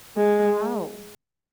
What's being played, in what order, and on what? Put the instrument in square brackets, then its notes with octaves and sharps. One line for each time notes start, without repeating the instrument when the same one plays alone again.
[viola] G#3